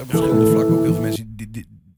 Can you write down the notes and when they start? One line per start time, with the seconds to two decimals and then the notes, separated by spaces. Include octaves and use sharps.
0.13 E3 A4
0.22 B4
0.31 A2 A4
0.50 E3
0.69 E3
0.88 E3